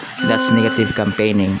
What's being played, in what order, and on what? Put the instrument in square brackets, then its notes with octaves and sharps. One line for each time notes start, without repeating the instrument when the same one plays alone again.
[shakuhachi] C4 [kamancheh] F#6